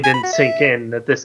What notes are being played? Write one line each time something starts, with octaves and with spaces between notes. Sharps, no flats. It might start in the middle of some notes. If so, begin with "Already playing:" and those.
G#5
B5
F#4
E5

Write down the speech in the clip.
didn't sink in that this